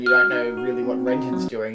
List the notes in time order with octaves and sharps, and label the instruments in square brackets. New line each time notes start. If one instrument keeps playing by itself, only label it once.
[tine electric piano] F#4 [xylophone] F6
[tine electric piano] D#4
F#4
C4
D#4
F#3